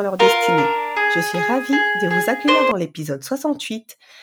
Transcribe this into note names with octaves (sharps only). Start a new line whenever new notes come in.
F4 A#4
D4
G#4
G#4
G#4
G#4
D4 C5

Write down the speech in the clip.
leur destinée. Je suis ravie de vous accueillir dans l'épisode 68,